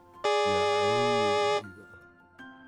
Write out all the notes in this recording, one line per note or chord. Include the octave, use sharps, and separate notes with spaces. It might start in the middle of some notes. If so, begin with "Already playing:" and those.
G#4 D5